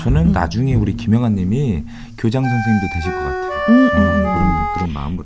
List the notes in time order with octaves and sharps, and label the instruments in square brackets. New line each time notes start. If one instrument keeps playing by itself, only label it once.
[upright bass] D2 E3
A2 A#3
[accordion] G5
F#4
D5
G#4